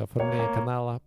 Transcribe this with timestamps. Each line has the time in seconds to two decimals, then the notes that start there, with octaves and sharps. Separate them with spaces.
0.20 A#3 C#5
0.39 A#3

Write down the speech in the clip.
Оформление канала,